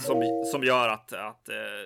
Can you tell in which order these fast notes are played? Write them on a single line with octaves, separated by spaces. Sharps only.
C#5 A#4 E4 F5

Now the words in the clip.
Som, som gör att, att eh,